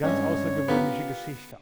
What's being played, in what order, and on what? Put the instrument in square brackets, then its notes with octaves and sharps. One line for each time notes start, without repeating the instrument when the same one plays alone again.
[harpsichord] G2 C3 G#3 [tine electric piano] C#4 [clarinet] C#5
[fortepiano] B3 [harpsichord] F4 G4 A#4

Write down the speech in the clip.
ganz außergewöhnliche Geschichte.